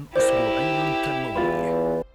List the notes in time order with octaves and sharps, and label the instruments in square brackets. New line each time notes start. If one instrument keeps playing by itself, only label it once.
[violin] E4 G4 [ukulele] A#4 D5 [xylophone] C5
[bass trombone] E2 [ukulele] F4 B4